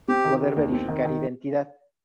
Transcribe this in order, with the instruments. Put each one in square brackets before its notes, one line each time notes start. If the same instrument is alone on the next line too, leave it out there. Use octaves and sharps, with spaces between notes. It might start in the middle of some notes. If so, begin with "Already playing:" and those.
[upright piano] C4 [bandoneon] G4
[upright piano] D#3
G4
D#2
C4
D#3
D#3